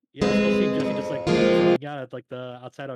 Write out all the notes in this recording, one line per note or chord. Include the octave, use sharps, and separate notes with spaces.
G#3 C4 B4
F2
F3 G#3 A#3 C4 F4